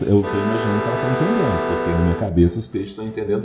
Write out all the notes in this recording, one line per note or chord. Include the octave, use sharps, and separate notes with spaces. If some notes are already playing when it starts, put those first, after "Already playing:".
B2 E3 G3 A3 B3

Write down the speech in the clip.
Eu tô imaginando que ela tá entendendo, porque na minha cabeça os peixes estão entendendo